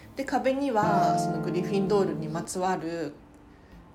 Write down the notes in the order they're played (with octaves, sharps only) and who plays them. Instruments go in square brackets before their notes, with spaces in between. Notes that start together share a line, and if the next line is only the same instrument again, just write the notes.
[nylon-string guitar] D#3 F3 [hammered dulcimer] A3 F5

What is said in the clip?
で壁にはそのグリフィンドールにまつわる